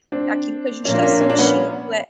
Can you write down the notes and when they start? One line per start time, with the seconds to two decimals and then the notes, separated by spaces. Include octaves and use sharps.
0.12 C4 D4
0.85 A#2 F3 A#3 C#4
0.94 D4
1.03 C#4
1.12 D4
1.21 C#4
1.30 D4
1.39 B3 C#4